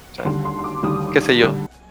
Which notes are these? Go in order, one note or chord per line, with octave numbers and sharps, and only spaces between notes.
D#2 D3 G3 C6
C6
C6
D6
D#2 D3 G3 D#6
D3 G3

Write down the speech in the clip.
O sea, qué sé yo.